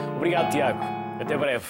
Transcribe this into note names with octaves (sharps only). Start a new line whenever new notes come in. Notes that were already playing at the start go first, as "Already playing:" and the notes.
Already playing: D3 F3 G#3
A2 F3 G#3 F#5 G#5
F#5 G#5
A2 F3 G#3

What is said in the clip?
Obrigado, Tiago. Até breve.